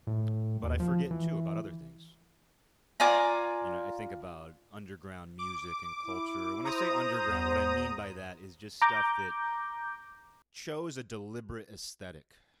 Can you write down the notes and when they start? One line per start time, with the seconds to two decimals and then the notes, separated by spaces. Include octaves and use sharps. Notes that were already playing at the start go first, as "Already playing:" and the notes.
0.07 A2
0.63 D#2
0.80 F3
1.11 E3
3.00 F4 D5 G#5 A#5
5.39 D6
6.06 E4
6.65 C5 A#5 D#6
7.23 E2
8.82 A#5 D6 G6